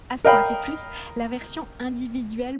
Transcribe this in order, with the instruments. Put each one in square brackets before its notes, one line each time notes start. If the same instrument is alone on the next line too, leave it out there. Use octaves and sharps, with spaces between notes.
[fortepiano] A#4 D#5 F5 G5 B5